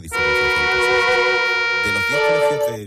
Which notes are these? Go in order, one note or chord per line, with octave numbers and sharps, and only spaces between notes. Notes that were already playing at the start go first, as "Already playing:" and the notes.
F#4 A#4 B4
A4 D5